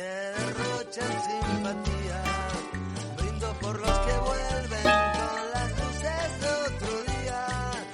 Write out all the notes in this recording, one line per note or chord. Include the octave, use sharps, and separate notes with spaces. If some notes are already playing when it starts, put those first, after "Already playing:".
D5
G4
G#5
A4
G#3
F#3
G4
D1 G3
D#5 G#5 A5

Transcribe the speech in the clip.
derrochan simpatía. Brindo por los que vuelven con las luces de otro